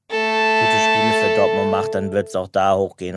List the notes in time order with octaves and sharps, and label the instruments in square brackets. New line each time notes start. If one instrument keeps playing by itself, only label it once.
[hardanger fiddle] A3 A4